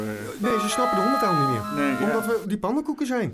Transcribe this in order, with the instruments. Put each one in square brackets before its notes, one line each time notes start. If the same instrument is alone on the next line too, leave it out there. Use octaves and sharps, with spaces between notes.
[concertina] F#4 D#5 D6 [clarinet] A4
[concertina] D#5 G#5 [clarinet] E5
[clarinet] G#3
[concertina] E6
F5